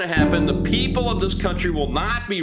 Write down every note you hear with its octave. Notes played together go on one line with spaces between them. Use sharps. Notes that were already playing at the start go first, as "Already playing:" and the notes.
E1 F#2 C#4 D4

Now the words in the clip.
to happen. The people of this country will not be